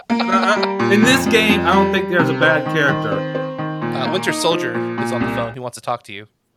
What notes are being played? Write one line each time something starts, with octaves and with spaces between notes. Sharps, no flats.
A#3
A#3
G3
A#2
F2
F2
F2
G3
G3
C3
C4
D#3
D#3
C4
C4
D#3
A#2
A#3
D#4
F3
A#2
A#2
C2